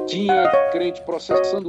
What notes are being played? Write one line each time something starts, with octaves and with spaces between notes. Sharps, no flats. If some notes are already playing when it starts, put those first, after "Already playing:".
Already playing: D#4 F#4 C5
F#5
F5
D#5
C#5
F#4 C#5 D#5